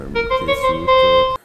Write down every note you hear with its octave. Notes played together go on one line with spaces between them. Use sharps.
A#4
C5
C#5
C5
C5